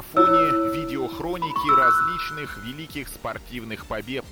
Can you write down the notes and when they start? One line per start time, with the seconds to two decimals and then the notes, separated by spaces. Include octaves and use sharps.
0.17 E4 C#5 E6
1.42 B5
1.56 C#6
1.69 E6
1.82 F#6